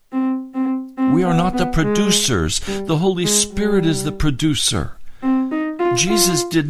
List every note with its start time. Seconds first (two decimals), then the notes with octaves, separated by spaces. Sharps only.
0.12 C4
0.54 C4
0.97 C4
1.25 B3
1.53 B3
1.82 G#3
2.67 G3
3.24 G#3
3.53 G3
5.23 C4
5.51 D#4
5.79 F4
6.07 F4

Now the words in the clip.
We are not the producers. The Holy Spirit is the producer. Jesus did